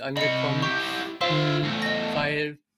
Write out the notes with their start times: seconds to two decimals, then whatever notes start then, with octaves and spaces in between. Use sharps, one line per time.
0.17 C3 D#5 B5 C#7
0.62 E4 G4 C#6
1.21 F4 C5 E5 F5 C6
1.63 E2 A3
1.82 D#5 A#6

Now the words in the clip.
angekommen, mh, mm, weil